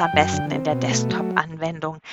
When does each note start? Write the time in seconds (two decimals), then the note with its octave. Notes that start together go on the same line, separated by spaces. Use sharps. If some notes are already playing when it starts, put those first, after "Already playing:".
Already playing: G5
0.13 F#2
0.33 D3
0.52 C4
0.71 B2
0.90 A3
1.09 F#3